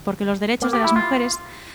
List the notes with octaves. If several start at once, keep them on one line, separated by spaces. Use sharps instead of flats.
A#3
G4
E4
F4